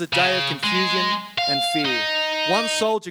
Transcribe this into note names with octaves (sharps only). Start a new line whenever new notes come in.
C#3
G#3
F5
D#4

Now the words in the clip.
a day of confusion and fear. One soldier